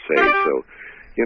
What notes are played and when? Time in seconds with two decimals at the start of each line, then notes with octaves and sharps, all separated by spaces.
0.15 F4
0.21 G4
0.26 D5
0.32 G4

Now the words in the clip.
say. So, you